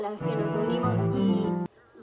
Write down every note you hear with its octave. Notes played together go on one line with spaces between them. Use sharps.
D3 E3
E4
A#3
F3
A2
G4
G3 C4
F3
F3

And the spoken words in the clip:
la vez que nos reunimos y